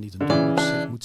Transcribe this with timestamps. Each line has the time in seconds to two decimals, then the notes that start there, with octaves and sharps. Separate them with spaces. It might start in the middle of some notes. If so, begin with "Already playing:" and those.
0.21 D3
0.30 C#3 E3 D5
0.58 D4